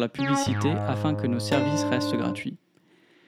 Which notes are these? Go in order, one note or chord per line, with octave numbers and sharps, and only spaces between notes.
C#4
G#2
D4 C5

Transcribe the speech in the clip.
la publicité afin que nos services restent gratuits.